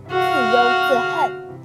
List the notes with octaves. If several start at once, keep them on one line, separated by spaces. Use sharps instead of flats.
F#4 F5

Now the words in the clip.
自忧自恨。